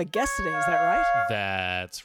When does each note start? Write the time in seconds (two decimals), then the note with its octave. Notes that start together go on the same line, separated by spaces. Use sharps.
0.15 C#5
0.54 F5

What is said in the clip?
a guest today. Is that right? That's